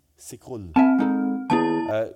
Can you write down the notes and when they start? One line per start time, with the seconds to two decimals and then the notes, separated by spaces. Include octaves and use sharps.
0.76 C4 E5 G#5 A5
0.99 G#3 D#4 A4
1.50 D#2 B3 E4 G#4 A5